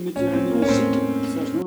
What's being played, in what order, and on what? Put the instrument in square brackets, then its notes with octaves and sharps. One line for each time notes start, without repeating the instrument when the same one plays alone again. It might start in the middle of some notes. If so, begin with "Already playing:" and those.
[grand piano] A2 C#4
C4
A#3
C#4
A2 C4